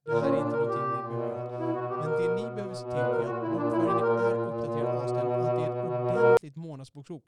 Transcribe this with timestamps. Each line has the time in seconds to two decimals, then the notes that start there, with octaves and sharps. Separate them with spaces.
0.08 A#2 A#4
0.23 A#2 C#4
0.38 A#2 D4
0.53 A#2 A#4
0.68 A#2 G4
0.84 A#2
0.99 A#2
1.14 B2
1.29 B2
1.45 B2
1.59 B2 E4
1.75 B2 F#4
1.90 B2 G4
2.05 B2 A#4
2.20 B2
2.36 B2
2.51 B2
2.66 B2
2.81 B2
2.96 A#2 B4
3.11 A#2 A#4
3.26 A#2 F#4
3.42 A#2 E4
3.57 A#2 D4
3.72 A#2 E4
3.88 A#2 G4
4.03 A#2 A#4
4.18 A#2 A#4
4.33 A#2
4.48 A#2
4.64 A#2
4.79 B2
4.94 B2
5.08 B2
5.24 B2
5.39 B2
5.55 B2
5.69 B2
5.84 B2
6.00 B2
6.15 B2 A#4